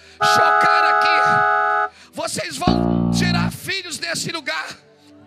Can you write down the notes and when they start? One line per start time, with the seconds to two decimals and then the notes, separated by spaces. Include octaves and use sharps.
0.21 G#4 E5 F#5
2.67 A#1